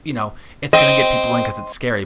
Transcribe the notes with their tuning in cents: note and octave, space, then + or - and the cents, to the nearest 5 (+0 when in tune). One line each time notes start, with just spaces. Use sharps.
C4 -5 D#5 +5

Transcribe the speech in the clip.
You know, it's gonna get people in because it's scary.